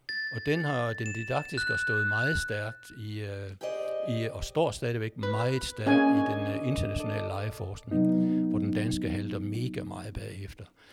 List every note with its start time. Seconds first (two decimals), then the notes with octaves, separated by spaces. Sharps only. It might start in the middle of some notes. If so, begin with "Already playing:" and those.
0.09 A6
1.06 E7
1.58 F#6
3.61 G4 G#4 C5 D5 D#5
5.23 B4
5.86 A#3 C#4 D4 G#4 D#5 G#5
7.00 A4 D5 D#5
7.91 C3 F#3 B3 D#4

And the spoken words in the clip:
Og den har den didaktiske stået meget stærkt i, øh, i, og står stadigvæk meget stærkt i den øh, internationale lejeforskning, hvor den danske halter mega meget bagefter.